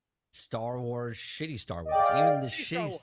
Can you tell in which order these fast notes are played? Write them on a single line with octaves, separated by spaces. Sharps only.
D#5 D5 G5 G#4 F5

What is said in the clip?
Star Wars, shitty Star Wars, even the Shitty Star Wars.